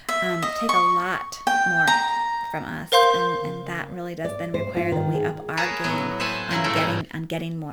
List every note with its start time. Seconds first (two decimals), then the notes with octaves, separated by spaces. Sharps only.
0.09 E5
0.42 D#5
0.69 C#6
1.47 G5
1.87 A#5
2.92 A#4 C5 F5 C6 G6
4.25 D5
4.54 C5
4.77 F4
4.92 D#3
5.15 G#4
5.57 G#4 A#4 B4 C#5 A5 A#5
5.84 A2 F#3 B3
6.20 C5 E5 F#5 G#5 A5
6.51 C#3 F#3 E4 A#4
6.64 A2 A3 F4 A4 A#4 G5
6.76 G#2 B2 G3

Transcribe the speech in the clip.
um, take a lot more from us and and mm-hmm. that really does then require that we up our game on getting on getting more.